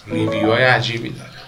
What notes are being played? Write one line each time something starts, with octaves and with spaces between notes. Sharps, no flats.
E3 B3 B4
A4
C#5
D5
F#5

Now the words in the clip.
ریویو های عجیبی داره.